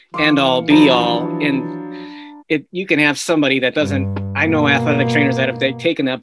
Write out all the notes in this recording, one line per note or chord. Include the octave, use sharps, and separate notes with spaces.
E3 F5 C6 D6 C#7
F3 F#3 D4 A#5 B5
G2
B2 A#3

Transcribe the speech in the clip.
end all be all and it you can have somebody that doesn't i know athletic trainers that have taken that